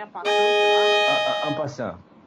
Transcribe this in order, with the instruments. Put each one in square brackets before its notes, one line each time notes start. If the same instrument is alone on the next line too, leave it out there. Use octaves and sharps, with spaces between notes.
[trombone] G#4 [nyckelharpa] D#5 G#5